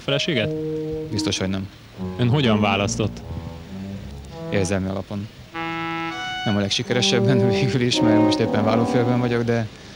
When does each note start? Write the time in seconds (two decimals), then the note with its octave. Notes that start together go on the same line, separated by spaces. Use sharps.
0.09 D#5
0.41 D#3
1.09 D#4
1.97 F#2
2.42 A3
2.79 A#1
3.22 E2
3.69 G2
3.99 C#2
4.34 E3
5.54 E3
6.10 F#5
6.85 G3
7.92 F3 F#3 C4 D#4
8.42 G2 D#3 A#3 B3 C#4 B4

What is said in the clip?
feleséget? Biztos, hogy nem. Ön hogyan választott? Érzelmi alapon. Nem a legsikeresebben végül is, mert most éppen vállófélben vagyok, de